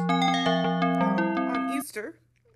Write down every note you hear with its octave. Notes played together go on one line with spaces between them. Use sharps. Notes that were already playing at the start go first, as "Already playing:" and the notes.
Already playing: F3
C4 G#5
G5
C4
F5
F3 E5
F3
C4
G3
E4
C4
C4